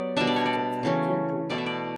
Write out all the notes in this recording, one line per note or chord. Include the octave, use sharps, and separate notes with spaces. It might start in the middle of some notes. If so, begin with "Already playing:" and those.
Already playing: F#3 B3 G4 D5
B2 G3 D4 E5
D5
C#5
D5
C#3 E3 A3 C#4
B2 A3 E4 D5
E5
D5